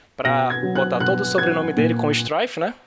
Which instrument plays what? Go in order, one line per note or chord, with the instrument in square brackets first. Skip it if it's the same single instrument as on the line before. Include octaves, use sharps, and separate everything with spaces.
[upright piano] B2 A#6
G#6
F#3
F#6
B2 F#6
F#3 G#6
A#2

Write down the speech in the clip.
para botar todo o sobrenome dele com Strife, né?